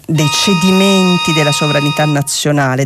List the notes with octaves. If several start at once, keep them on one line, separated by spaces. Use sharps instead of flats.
A#5 D#6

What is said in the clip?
dei cedimenti della sovranità nazionale,